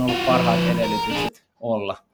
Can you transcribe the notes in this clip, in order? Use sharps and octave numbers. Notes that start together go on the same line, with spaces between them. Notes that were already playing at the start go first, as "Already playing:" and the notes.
F4 F#4
F3 B4
A#4
D4 G#4